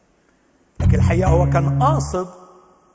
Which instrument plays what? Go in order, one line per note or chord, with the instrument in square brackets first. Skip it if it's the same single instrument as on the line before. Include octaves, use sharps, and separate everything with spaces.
[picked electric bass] F1 [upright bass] B1 F#2
[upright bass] D2 [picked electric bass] C#3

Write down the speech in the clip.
لكن الحقيقة هو كان قاصد